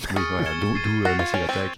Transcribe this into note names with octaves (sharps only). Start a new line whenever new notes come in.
G#4 C#6 F6 A6 C#7
G#6 C#7 E7 G7
A6 C7 D#7 G7
F#4 A6 C7 F7
F4
C#4 A6 D7 F7
C4